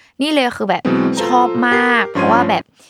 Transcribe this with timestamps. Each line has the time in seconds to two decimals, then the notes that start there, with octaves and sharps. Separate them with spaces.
0.85 B2 E3 F#3 G#3 B3 C4
1.17 F4 A4 C5 A#5
1.71 G4 A#4 C7
2.15 G2 F3 C#4 C6 G#6 D#7